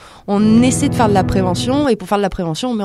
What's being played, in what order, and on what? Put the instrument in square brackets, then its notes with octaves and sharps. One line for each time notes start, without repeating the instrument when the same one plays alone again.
[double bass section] B1 E2 G#2 E3 B3